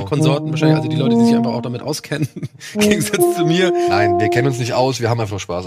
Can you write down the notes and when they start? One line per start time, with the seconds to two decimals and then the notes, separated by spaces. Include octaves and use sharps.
0.17 D#3
0.61 D#3
1.04 A#3
2.75 G#3
3.19 F4
3.62 F4